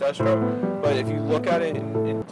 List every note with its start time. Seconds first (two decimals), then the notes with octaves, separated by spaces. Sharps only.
0.20 A2 C5
0.41 B3
0.63 G3
0.85 A2
1.07 A2
1.28 B3
1.51 G3
1.73 A2
1.95 A2 A4